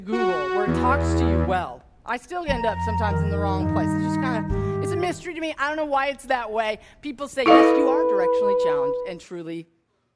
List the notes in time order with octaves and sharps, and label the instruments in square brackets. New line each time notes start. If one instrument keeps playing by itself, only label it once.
[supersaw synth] F#4
E2
[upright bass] F2 [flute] A#5
[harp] D#3 [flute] A#4
[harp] G2 [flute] D#4
[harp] E1 [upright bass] G#2 [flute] G4
[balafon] E4 A4 F5 [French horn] B4 [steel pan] D#5 D6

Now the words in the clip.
Google, where it talks to you well. I still end up sometimes in the wrong place. It's just kind of, it's a mystery to me. I don't know why it's that way. People say, yes, you are directionally challenged, and truly,